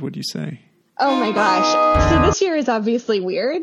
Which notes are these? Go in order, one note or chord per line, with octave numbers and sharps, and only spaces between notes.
D#4 F4
B3 D#4 G#4 D#6
E2 D3